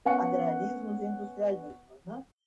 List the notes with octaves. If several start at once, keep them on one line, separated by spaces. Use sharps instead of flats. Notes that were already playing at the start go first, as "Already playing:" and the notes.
B3 C#4 F#5 C#6 C#7